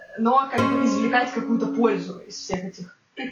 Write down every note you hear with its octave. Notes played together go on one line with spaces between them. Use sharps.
C#4 C5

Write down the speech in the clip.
но как бы извлекать какую-то пользу из всех этих